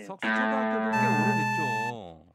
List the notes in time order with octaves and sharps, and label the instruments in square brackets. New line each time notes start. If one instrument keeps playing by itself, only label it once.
[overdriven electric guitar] A2
[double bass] B2 G#3 [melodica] A5